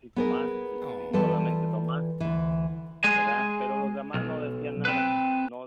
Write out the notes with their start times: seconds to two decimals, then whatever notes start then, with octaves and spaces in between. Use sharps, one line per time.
0.16 B3 G#4 A#4
1.13 E3 G3 F4 A4 B4 A5
2.20 D2 E3
3.04 G#3 G#5
4.14 B1
4.85 C4 B4